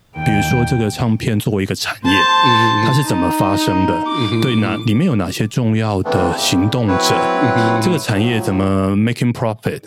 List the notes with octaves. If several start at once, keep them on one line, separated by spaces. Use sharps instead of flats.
D#2 G5
C5 A5
D#4
D6
C#3 E3 A3 B3 C4 D4
F2 C#3 G4
F#3 C4 E4 B4 C#5
A2 F3 F#3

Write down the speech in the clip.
比如说这个唱片作为一个产业，嗯它是怎么发生的？嗯对，哪里面有哪些重要的行动者？嗯这个产业怎么 making profit？